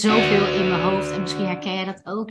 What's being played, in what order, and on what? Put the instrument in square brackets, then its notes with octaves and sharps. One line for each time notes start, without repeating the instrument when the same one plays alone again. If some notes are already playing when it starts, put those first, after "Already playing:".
[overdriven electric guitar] D4 F#4